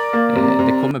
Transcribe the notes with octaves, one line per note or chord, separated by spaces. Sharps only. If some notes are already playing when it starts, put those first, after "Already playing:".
Already playing: A#4 D5
A#3
C3
C3